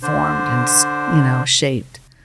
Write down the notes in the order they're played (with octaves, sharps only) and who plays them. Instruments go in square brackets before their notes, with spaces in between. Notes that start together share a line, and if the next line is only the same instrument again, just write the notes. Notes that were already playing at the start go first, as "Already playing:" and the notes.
[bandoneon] D3 D4 C5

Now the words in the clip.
formed and, you know, shaped